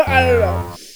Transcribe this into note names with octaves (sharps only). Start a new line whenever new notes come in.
F2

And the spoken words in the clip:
I don't know.